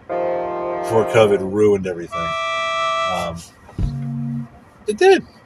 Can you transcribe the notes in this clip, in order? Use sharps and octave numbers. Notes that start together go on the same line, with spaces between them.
C3 D#3 F3
E5 D6
C#3 A#3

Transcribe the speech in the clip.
Before COVID ruined everything. Um, it did.